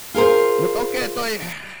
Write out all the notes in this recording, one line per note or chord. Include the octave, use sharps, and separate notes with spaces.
F4 G#4 A#4 C5